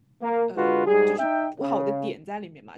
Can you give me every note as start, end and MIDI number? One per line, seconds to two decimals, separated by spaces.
0.22 0.46 58
0.56 0.86 50
0.56 0.86 56
0.56 0.86 65
0.56 0.86 66
0.56 0.86 71
0.87 1.15 44
0.87 1.15 55
0.87 1.15 68
1.19 1.49 63
1.19 1.49 76
1.19 1.49 79
1.60 2.10 49